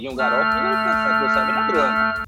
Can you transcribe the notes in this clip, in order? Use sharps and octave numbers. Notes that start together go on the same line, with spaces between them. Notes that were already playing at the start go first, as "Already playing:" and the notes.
A3 F6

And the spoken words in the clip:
E o Garoppolo, ele, é que eu saiba, ele é branco.